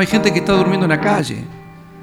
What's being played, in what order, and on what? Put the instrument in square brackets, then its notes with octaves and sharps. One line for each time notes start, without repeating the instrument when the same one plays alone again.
[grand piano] D#3 G3 A#3 D#4
D#3 G3 A#3 D#4
D#3 G3 D4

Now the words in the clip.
Hay gente que está durmiendo en la calle.